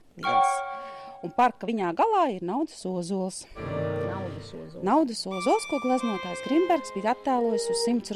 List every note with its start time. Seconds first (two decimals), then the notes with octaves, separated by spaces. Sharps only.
0.23 C#5 F#5 G5 C#6 F6
3.56 G1 A2 C3 D#3 G3 D5
5.31 D6
6.00 C5
7.38 A#4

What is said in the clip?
liels. Un parka viņā galā ir naudas ozols. Naudas ozols. Naudas ozols, ko glaznotājs Grimbergs bija attēlojis uz 100